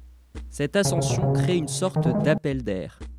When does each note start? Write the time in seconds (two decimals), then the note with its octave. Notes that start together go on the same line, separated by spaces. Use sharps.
0.85 C#3
0.98 C#3
1.10 B2
1.22 C#3
1.96 D#3
2.05 E3
2.15 G#3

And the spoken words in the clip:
Cette ascension crée une sorte d'appel d'air,